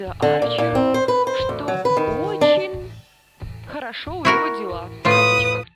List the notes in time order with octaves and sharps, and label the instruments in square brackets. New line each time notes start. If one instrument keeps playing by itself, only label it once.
[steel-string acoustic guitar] D3
A#2
A#2
C4
C5
B4
C5
D2
F#3
B4
D#3
D4
[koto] E4 F#4 A#4
[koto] A2 F4 [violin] B4 D#6